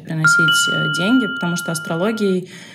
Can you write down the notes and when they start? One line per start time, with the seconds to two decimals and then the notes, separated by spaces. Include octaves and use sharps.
0.24 F6
0.48 F#7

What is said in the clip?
приносить э, деньги, потому что астрологией,